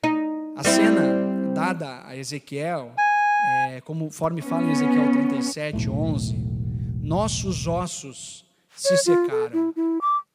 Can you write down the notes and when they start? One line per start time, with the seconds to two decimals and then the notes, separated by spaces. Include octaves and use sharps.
0.04 D#4
0.65 G3 C4 E4
2.98 G#5
4.45 B3 C#4
5.73 E1 B1 A2 A3
8.85 C#5
9.06 F4
9.31 A4
9.53 E4
9.76 E4
10.01 D6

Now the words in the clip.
A cena dada a Ezequiel, é, conforme fala em Ezequiel 37, 11, nossos ossos se secaram